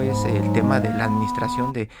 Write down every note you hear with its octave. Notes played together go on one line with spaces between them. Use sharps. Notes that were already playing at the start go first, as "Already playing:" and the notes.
Already playing: G#2
B3
F3
F#3
G#3
A#3
B3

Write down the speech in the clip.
es el tema de la administración de